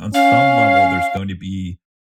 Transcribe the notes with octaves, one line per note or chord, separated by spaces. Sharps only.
C#4 F5